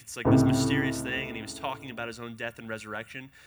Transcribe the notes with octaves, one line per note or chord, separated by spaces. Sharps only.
C#2 A2 C3